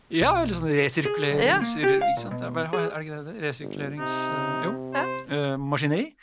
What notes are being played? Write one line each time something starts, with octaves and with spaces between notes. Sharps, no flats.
B1
G#4
B1
A#3
G4
F5
A#2
B2
G#4
G1
C3 D#4
C5